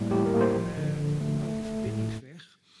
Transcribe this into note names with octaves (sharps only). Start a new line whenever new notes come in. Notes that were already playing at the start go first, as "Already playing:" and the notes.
Already playing: A2 G3 A#3
A2 G4
A#4
A#3
C5
F3
D3
D3
A3
A3
A3
A2